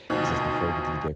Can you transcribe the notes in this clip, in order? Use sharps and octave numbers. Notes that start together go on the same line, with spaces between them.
D2 B2 D#3 F3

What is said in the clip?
ist das eine Folge, die der